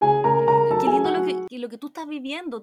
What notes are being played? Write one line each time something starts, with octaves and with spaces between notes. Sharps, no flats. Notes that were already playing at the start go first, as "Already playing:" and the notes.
C#3 G#4 G#5
C#3 A#4 A#5
C#3 A#4 A#5
F#3 A4 A5
G#4 G#5
F#3
F#4 F#5
F#3